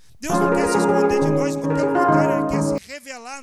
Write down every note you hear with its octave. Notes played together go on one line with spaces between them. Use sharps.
F3 G#3 C#4 F4
G#4
A#4
A#4
F3 G#3 C#4 G#4
G#4
G#4
D#3 C#4
D#3 C#4
A#4
G#4
F4
D#3 G#3 C#4 D#4
D#3 G#3 C#4